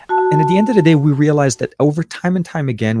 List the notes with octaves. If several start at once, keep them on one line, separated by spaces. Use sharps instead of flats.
F#4 A5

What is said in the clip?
And at the end of the day, we realize that over time and time again,